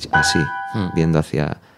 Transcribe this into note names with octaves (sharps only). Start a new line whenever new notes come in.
G5 B5 F#6 G#6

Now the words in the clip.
Así, viendo hacia,